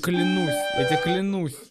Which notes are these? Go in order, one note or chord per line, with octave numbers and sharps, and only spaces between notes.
D4 G5
D5
G5
B4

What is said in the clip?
клянусь, я тебе клянусь.